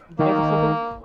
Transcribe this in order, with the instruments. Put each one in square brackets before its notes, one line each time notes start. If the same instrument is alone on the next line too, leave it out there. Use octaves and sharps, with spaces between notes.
[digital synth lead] D#3 [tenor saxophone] A#3